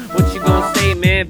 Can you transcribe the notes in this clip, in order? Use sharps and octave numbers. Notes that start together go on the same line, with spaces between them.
F#2 E5
D5
D3 G3 D4 E5
E5
D5